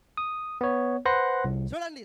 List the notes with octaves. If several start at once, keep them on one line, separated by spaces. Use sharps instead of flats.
D#6
B3 C#5
B4 C5 F#5 C6 F#6 A#6
C2